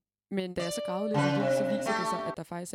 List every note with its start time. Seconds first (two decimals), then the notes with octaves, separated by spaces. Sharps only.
0.59 D5
1.14 C#3 B4
1.40 C3
1.86 A3 G4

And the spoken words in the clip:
Men da jeg så gravede lidt i det, så viser det sig, at der faktisk